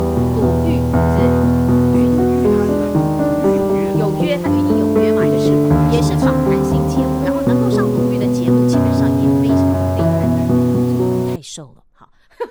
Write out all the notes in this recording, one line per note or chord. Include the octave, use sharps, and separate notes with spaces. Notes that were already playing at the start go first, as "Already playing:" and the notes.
Already playing: E2 G3
B2
E2
B2
E2
B2
B2
B2
B2
F#4
G#3
D4
D#3
D4
G3
G3
D#3
F3
G2
A3
A3
D3
D3
D#2
D3
C4
G3
D#2
C4
C#4
B2
G#3
B2
B2
B2
F#2
C#3
C#3
F#2
F#2
E3
B2
B2
B2
F#3